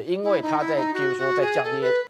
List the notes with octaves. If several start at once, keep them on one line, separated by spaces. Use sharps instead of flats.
E4
D#4
E4
D#4
F#4
F#4
G#4
A4
B4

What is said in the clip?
因为他在譬如说在降低。